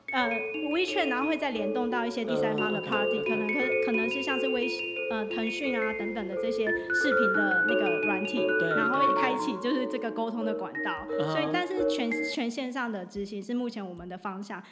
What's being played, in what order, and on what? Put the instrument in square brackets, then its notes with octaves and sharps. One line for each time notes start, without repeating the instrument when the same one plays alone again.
[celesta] C#7
A4 C#5
D#7
D#4 F7
D#7
A4 C#5 F7
D#7
D#4 D#7
A4 C#5
F#4
A4 C5
F#4 F7
A4 C5 F7
F#4 D#7
C#7
A4 C5
D#7
F#4 D#7
F7
A4 C5 F7
F7
F4 D#7
F7
A4 C5 D#7
F4 F7
C#7
D#7
A4 C5 C#7
C7
F4
A4 C5
F4 A6
F#6
A4 C5
F6
D#4 F#6
F#6
F#4 A4 C#5 F7
D#7
D#4 D#7
F7
F#4 A4 C#5
F#6
D#4 F6
C#6
F#4 A4 C#5
A#5
D#4 C6
F#4 A4 C#5
D#4
A#4 C#5
D#4 A#6
A#4 C#5
D#4
A#4 C#5
D#4 C7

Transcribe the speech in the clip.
呃，WeChat 然后会再联动到一些第三方的 party，、uh, okay, okay. 可能可可能是像是微信。呃，腾讯啊等等的这些视频的那个软体，对，然后会开启就是这个沟通的管道，所以但是全全线上的执行是目前我们的方向。